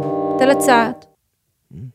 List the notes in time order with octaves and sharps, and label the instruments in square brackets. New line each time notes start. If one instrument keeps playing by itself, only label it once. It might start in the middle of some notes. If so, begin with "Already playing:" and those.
Already playing: [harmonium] G2 D#3